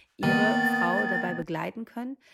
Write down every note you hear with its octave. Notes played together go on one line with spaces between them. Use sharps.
D#3 A#3 B3 A6